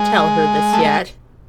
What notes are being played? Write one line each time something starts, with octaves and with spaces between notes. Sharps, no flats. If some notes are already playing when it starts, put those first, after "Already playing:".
Already playing: G#3
A3
G#3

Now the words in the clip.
tell her this yet.